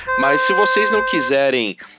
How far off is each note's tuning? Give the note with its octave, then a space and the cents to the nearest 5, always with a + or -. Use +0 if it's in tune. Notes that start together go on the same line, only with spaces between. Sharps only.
C5 -15